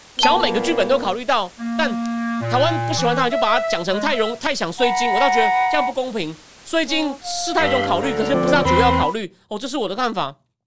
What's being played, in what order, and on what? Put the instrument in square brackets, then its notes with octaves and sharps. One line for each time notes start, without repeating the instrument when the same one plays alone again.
[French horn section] A#2 A#3 B3 [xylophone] A5 G7
[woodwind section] A#3
A#2
E3
E5
G#3
E5
[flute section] F#5 A#5 B5
[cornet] C#4
F5
[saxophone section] G2 [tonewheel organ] E5 B5 C6
[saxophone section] D2 D3 [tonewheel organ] A#5
[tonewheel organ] F3 C4 [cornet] D5
[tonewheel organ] E2 B4 C6 [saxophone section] C4 [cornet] B5